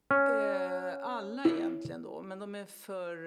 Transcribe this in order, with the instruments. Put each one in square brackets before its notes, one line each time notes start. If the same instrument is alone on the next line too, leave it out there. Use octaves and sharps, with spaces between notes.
[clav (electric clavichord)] C#4
[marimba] E4